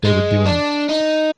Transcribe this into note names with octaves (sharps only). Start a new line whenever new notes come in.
G#3
D4
D#4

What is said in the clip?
they were doing?